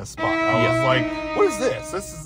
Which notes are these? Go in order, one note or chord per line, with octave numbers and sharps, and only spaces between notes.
E4
D#4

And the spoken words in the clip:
a spot. I Yeah. was like, "What is this? This is